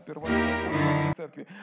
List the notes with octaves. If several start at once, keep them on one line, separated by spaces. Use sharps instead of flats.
E2 A#3 D#4 E4 G4 A#4
F#2 D3 D#3 F3 D#4 E4